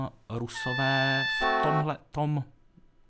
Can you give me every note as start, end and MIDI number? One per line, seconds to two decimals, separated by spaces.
0.56 1.71 81
1.41 1.81 57
1.41 1.81 60
1.41 1.81 66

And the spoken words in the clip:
Rusové v tomhle tom